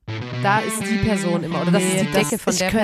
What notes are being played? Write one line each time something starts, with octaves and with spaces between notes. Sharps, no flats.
A2
B2
B2
C3
A3
G3
F3
E3
D3